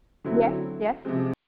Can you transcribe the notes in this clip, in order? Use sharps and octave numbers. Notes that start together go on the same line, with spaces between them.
D3 F#3 A3 C4 E4
C3 F3 G#3 C4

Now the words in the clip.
Yes, yes.